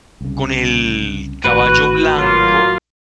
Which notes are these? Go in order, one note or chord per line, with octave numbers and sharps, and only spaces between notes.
C2 C#3
G#1 A2 F#4 B4
F#3 A#3 F4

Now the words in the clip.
con el caballo blanco